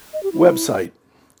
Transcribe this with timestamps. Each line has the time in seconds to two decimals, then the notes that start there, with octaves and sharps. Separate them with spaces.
0.13 D#5
0.23 G4
0.33 E4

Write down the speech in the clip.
website.